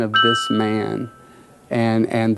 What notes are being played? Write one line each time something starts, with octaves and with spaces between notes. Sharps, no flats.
E6 G6 F#7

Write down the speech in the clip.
of this man and, and